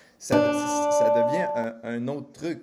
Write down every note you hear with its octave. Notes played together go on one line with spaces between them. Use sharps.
D4